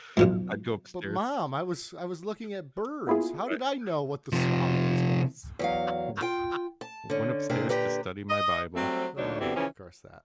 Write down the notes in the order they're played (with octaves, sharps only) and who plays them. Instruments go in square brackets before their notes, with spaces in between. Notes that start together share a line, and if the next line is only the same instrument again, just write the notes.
[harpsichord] B1 F2 G#2
[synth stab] A#3 B3 E4 F4 G#4
[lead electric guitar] C3 F3
[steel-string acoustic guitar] E2 F#3 F5
F4 G5
A5
D3 C#4
D#2 C3 A#3 D4 G#4
A#2 D3 G4 B4 A#5
[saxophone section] D#5
F#3 G3 A3 C4
D2 F#3 D4 D#4 C#5
B2 D3 E3 C4 G4
C#3 E3 F3 C#4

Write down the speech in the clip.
I'd go upstairs. But mom, I was I was looking at birds. How did I know what the swallows was? went upstairs to study my Bible. Oh, of course that.